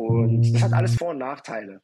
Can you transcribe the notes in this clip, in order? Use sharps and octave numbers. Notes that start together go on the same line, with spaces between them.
A#2